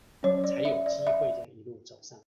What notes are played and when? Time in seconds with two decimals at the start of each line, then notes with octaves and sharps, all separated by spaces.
0.23 F#3 C#4 C#5
0.44 D5
0.65 E5
0.86 D5
1.07 E5